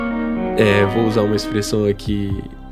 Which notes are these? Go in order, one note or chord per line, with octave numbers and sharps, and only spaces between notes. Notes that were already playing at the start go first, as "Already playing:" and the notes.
Already playing: A#3 C#5
D#4
F#3
D#4 D5
B3 D#5
D#4
D#4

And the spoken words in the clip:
é, vou usar uma expressão aqui